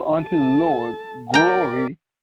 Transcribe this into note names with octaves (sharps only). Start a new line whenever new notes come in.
A4 A5
A#4 D5 G5 A#5